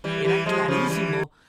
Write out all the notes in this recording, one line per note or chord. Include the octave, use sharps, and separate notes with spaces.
E3 G3
E3 G3
F3 G#3
C#3 F3
E3 G3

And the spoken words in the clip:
era clarísimo